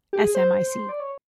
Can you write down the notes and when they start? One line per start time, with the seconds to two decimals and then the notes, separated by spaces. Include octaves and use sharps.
0.13 G4
0.20 G#4
0.35 C5
0.89 D5
1.00 C#5